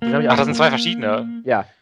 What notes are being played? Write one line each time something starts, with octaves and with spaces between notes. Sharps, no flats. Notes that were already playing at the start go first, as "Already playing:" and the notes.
A#3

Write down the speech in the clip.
Den ich auch Ach, das sind zwei verschiedene. Ja,